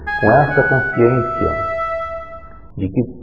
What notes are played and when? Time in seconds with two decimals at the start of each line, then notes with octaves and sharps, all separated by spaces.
0.07 G#5
0.50 F#5
0.93 E5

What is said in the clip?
com essa consciência de que